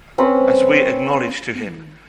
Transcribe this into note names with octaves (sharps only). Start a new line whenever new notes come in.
C4 C#4 B4